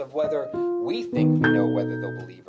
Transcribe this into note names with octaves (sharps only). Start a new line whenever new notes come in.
D#5
F4
D#3 B3
B2 D#4 A4 G6